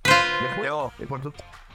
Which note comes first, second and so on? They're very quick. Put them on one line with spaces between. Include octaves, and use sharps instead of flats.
B4 C5 F4